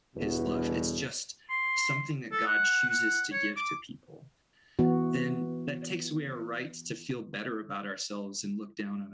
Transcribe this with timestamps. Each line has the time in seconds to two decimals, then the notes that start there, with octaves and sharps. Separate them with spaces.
0.16 G1 E2 B2
1.50 C6
2.32 A4
2.47 F#5
2.89 F#5
3.33 C#5
3.56 D6
4.79 E3 B3 F#4